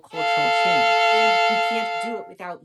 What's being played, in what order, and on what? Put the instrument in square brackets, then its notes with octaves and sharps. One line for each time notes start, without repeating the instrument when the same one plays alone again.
[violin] A4 F5